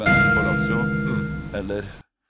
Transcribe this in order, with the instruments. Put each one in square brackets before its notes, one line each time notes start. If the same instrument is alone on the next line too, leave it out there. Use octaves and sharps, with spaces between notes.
[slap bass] C#2 D#3 E3 [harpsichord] F5